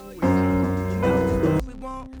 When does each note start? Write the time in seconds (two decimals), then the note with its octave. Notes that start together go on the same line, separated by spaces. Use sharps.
0.22 F#2 C5
0.62 F#2
1.03 C2 B4
1.43 D#3